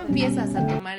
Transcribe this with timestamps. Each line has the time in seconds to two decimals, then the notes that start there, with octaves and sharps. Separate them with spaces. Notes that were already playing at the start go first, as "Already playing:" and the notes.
0.08 B2 G3 C#4
0.56 D3 A3 G5